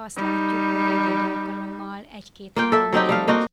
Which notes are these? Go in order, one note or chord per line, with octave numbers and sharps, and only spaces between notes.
G3 D#4
A#3 F4 G5
A4 E5
F#3 C4 D#4 G4
G3 A3 F5
A#3 D#4 F4 F#4